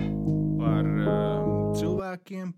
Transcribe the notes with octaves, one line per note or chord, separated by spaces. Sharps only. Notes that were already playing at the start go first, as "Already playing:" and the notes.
Already playing: G#1
D#3
G#1
G#3
G#2